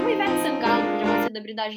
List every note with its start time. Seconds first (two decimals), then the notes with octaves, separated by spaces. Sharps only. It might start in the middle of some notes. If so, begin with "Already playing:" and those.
Already playing: F3 C4 D#4
0.26 F3 C4 D#4
0.65 G#3 D4 F4 A#4
1.04 G#3 D4 F4 A#4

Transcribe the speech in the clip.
uma Ivete Sangalo, que já é uma celebridade